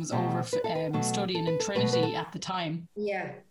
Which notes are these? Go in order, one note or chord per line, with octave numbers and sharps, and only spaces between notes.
B2 F#3 A3 G4
B4
A4
B4
B2 F#3 A3 A4
A4
B4
A4
B2 F#3 A3 B4
B4
A4